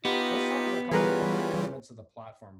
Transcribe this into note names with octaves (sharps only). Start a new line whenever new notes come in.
B3 D#4 F4 G4
E3 G3 C#4 F4 G#4 A#4 B4